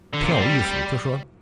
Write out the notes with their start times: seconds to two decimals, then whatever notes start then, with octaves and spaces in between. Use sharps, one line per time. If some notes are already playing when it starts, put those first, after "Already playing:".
0.13 D3
0.22 A#2
0.31 C4
0.40 G3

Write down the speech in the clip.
挺有意思的，就是说